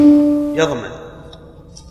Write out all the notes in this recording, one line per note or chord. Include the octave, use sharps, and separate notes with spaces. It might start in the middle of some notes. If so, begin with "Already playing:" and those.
Already playing: D4